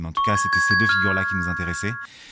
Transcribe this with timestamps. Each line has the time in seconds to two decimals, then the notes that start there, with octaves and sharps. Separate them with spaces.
0.17 C#6
0.35 G#6
0.53 G#6
0.71 G#6
0.89 F6